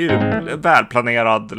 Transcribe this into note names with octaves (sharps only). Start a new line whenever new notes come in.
G#2 C4 D#4
G#3 C4
E3 A3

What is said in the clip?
ju välplanerad